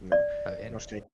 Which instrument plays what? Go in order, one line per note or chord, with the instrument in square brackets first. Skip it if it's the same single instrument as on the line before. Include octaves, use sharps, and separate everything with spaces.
[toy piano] D5